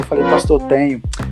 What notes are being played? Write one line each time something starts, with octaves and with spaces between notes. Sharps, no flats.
F3 B3 C#4 F4 A#4 B4
C4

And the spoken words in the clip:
Eu falei, pastor, tenho.